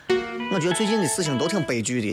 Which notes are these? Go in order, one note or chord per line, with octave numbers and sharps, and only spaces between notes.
A#3 F#4
B4
A4 E5 G#5
E4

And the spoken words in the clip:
我觉得最近的事情都挺悲剧的。